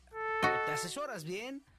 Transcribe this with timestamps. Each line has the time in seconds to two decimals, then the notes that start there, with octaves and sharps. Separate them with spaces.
0.14 A4
0.43 F#4 D#5